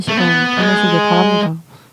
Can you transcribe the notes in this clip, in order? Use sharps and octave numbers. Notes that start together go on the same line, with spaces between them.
A3
B3
G#3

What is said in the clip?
시간 보내시길 바랍니다.